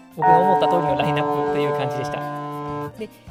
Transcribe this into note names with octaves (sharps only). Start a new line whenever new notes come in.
D3 F#5 A#5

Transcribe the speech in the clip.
僕の思った通りのラインナップという感じでした。で